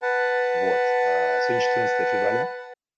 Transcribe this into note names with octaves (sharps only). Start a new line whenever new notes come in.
B4 F#5 A5